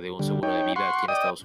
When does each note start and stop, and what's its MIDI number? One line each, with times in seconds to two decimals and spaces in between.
0.19 0.40 50
0.19 0.40 55
0.43 0.73 63
0.43 0.73 73
0.43 0.73 79
0.76 1.06 78
0.76 1.06 84
0.76 1.06 85
1.08 1.30 74
1.08 1.30 75
1.08 1.30 79
1.08 1.30 87